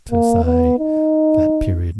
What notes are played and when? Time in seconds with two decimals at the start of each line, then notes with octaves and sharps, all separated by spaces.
0.11 A#3
0.44 B3
0.79 D#4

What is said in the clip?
to say that period